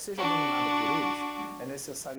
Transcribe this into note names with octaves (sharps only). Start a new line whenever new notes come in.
D4 F#4